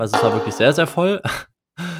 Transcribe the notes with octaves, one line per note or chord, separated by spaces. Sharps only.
C#3 F#3 A#3